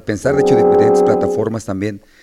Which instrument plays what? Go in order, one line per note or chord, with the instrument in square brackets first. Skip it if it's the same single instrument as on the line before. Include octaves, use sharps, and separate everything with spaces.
[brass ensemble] F#3 B3 C4 D4 F#4 G#4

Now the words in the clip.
pensar, de hecho diferentes plataformas también